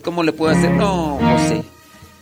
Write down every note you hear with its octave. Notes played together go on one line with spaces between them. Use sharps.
C#2 C#3 F3
F2 D#3 A#3 D#4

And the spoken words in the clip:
¿Cómo le puedo hacer? No, José.